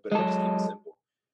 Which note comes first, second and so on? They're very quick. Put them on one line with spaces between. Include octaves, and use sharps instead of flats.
G#3 A4 F#3